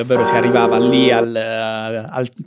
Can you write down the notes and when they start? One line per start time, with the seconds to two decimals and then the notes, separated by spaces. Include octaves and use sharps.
0.15 A#2 F#3 G3 D#4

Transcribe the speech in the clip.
ovvero si arrivava lì al, uh, al,